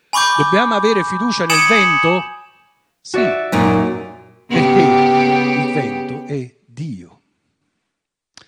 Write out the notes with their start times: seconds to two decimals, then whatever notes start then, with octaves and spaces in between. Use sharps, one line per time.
0.13 G#5 B5 C#6 D6 G6
1.50 G#5 D#6 G#6 C#7 E7 F#7
3.14 F#4 D5 E5
3.52 F#2 A#2 D#4
4.50 C#3 B3 G4